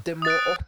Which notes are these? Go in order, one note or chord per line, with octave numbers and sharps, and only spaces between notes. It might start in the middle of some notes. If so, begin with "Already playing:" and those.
D#6 F#6 A6 D7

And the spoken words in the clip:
Det må